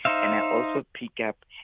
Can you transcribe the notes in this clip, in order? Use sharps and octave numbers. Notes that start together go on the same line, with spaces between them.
D#4 C5 E5 F5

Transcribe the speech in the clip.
And I also pick up